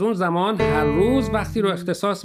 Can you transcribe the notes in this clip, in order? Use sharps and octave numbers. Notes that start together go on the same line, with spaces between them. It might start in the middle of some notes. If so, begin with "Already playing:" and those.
F1 D#3 A3
F3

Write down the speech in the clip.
اون زمان هر روز وقتی رو اختصاص